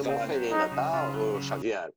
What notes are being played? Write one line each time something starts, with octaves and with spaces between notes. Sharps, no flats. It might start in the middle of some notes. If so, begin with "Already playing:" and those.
Already playing: C#3
C4
F#3
F#3 D#4
C#3
C#3 F4
F#3
C#3